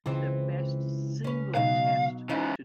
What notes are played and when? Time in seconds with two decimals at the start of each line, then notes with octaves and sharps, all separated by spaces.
0.06 C#2 E3 C4
1.24 C#4 B4
1.55 B2 F#3 D#4 F5
2.29 G#2 C#3 E3 D#4 F4